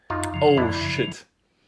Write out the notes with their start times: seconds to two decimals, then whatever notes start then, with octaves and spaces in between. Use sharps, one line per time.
0.10 F#2 D#4 F4
0.34 C#3 F3
0.57 F#2 D4 E4
0.80 C#3 F3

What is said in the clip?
Oh, shit.